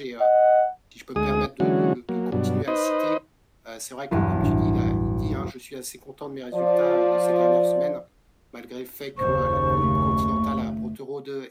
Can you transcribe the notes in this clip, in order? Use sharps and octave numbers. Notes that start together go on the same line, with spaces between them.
D#5 F#5
D2 G#3 G#4 D#6
D3 E3 F#3 G#3 C#4 F#4
F#3 A#3
G2 B2 F#3 D4
D#4 B4 C5 D#5
B1 E2 G2
A1 A2 D4
F3 D5
F#1 D#2 C#3 C5 C#6
A3